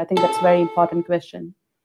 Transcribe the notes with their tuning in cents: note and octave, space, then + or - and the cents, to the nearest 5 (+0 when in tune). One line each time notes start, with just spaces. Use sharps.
A4 -5